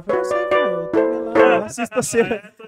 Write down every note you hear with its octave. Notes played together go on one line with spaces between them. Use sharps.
F#4 B4 C#5
D5
F#4 B4 D5
E4 A4 C5
E4 A4 C5 C#5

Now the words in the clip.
Eu falei, eu sei, Fael, eu tô vendo lá, eu assisto você.